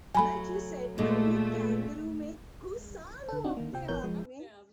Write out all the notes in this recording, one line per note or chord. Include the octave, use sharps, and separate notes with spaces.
F#3 A3 G#5 B5
A#2 G#3 A3
D3 A4
C4 D4 D#4 F#4
D#3 A#3
C3 C4 G5
G#1 E3 B3 A#4 C#5 G6
F3 G#3